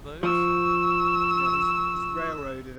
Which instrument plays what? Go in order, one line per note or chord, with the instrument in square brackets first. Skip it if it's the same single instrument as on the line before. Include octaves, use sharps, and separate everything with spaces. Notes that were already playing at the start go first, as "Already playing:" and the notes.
[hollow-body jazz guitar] F3 [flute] C#6 [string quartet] E6